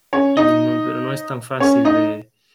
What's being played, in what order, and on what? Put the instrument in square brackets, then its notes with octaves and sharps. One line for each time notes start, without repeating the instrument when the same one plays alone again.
[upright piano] C#4 C#5
D#4 D#5
C#4 C#5
D#4 D#5